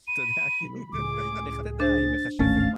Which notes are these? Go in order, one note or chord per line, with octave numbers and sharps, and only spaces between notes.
B5 D#7
C#2 A2 G#4 D6
D4 C5 A6
D1 G#1 A3 C#4 F5 A6